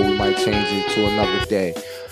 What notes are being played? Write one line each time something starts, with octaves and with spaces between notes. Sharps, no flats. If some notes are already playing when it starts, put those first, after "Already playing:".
Already playing: F#4
G#4
G#4
F#4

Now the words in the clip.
We might change it to another day.